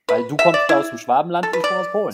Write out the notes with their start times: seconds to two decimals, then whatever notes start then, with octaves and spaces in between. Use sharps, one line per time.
0.09 B4
0.39 E5
0.54 D5
0.69 E4
1.43 A4
1.53 B4
1.64 D5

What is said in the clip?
Weil du kommst da aus dem Schwabenland, ich komme aus Polen.